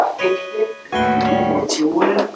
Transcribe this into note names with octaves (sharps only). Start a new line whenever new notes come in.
B4 C#5 D#5
D#2 A2 A3 F#4 B4 G5 G#5
G3 C#4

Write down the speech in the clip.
Affekte, die Emotionen,